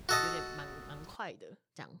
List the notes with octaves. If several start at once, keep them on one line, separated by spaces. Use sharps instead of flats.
F#4 A4 D#5